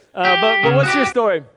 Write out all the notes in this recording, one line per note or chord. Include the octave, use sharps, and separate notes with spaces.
G4
C#3
F#4 G4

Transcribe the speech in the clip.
Uh, but, but what's your story?